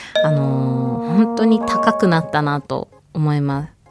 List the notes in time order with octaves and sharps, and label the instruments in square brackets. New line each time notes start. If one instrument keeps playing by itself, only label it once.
[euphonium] A#3 [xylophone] D#5
[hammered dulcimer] G#3 C#5